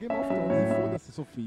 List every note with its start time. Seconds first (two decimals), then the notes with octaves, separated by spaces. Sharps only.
0.10 C#4 E5
0.30 F#3 E5
0.50 A2 C#5
0.71 A2 E5